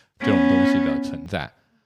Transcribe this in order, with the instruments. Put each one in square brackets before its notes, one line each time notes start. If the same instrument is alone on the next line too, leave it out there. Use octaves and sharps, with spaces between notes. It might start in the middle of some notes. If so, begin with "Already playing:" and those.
[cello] B3 C#4